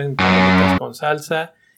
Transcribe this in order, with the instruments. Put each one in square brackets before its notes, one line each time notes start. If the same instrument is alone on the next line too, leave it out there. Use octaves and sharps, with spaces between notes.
[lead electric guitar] F#2